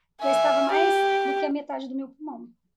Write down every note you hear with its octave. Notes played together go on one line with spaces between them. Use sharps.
E5 G#5
G4